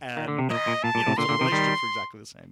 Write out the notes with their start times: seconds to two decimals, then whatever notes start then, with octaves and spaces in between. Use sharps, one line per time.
0.17 D#3
0.28 D3
0.38 C3
0.50 A#2 D#5
0.67 A#2
0.83 A#2 A5
0.95 A#2
1.07 A2 C3
1.18 A#2 D3 C6
1.29 A#2 D3
1.41 C3 D#3
1.52 D#3 G3